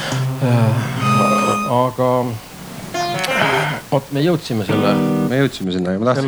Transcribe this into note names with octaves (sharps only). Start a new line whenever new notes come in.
C3
G#3 D#6
F4
F#3
C4
G#3
G4
D#3 G3 B3